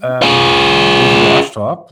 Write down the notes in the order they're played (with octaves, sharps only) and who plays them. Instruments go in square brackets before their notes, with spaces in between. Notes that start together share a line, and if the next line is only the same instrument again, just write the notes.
[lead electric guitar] F4 G#4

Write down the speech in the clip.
Ähm, wo ich überrascht war.